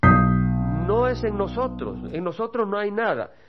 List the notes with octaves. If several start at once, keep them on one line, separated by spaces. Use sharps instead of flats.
B1 D#6 G6 B6 C7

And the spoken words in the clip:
No es en nosotros. En nosotros no hay nada.